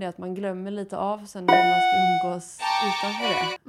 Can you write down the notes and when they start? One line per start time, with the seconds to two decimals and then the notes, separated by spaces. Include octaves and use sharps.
1.49 F4 E5 F#5
2.60 G5 A5 A#5 C#6 D6
3.20 F#4 D5 B5 F#6 D7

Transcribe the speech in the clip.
det är att man glömmer lite av sen hur man ska umgås utanför det.